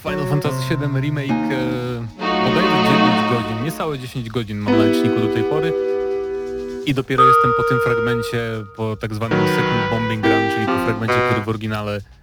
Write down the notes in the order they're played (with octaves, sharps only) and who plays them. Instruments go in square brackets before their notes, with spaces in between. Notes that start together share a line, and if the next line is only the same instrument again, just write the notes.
[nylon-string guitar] F#3
C3
D#2 A#3 D#4 G#5
[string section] F#3 A3 D#4 F4 F#4
[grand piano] B3 E4 [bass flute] G4
[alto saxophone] A#4 [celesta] D#6
[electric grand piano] D#3 F#3 [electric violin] B4
[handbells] C4 E4 A#4 [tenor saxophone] G4
[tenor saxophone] F3 [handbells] C4 G4
[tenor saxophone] B2